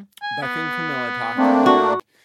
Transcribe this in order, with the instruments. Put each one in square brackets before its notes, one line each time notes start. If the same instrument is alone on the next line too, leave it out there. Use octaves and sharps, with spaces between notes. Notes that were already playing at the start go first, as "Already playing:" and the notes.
[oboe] G#5
B3
[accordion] A3 A#3 D4 [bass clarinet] C4
[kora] F#4